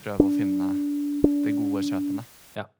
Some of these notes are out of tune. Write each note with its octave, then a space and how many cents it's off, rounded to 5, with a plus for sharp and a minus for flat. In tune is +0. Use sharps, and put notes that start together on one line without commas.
D4 -25
D4 -30